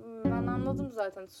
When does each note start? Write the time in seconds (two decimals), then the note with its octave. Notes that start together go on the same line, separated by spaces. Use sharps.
0.25 A#1 A2 F#3 C#4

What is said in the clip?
Ben anladım zaten.